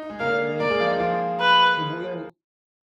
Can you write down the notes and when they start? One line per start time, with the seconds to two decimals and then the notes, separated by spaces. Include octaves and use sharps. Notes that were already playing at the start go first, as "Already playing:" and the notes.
Already playing: D#4
0.10 G#3 G#4
0.19 A#3 A#4 F5
0.60 A#3 A#4 D5
0.70 G#3 G#4
0.80 F3 F4
0.91 D#4
1.00 F3 F4
1.40 B4